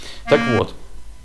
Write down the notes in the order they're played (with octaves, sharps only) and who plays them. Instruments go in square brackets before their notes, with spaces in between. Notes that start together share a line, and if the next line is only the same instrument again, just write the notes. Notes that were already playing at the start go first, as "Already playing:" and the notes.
[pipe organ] A#3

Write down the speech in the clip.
Так вот,